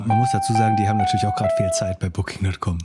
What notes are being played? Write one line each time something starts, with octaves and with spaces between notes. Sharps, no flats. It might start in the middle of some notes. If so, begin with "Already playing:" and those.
G5
G5
F#5
E5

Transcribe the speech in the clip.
Man, man, muss dazu sagen, die haben natürlich auch gerade viel Zeit bei Booking.com.